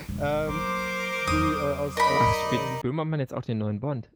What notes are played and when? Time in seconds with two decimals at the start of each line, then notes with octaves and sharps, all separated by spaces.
0.09 E1
0.47 F#3 A#3 A#4 C5 D6
1.27 E2 F#3 D#6
1.97 D#4 A#4 D5 D#5 B5